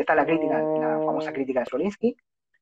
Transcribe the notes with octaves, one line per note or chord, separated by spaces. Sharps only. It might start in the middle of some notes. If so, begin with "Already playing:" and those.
D#3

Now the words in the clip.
Está la crítica, la famosa crítica de Solinsky,